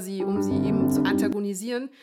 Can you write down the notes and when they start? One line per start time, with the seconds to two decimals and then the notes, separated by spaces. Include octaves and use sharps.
0.20 G3
0.36 G2
0.50 G1 C4
0.65 G1
0.71 A#3
0.80 G2 C4
0.95 G2 D4
1.10 G3 D#4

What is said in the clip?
sie, um sie eben zu antagonisieren,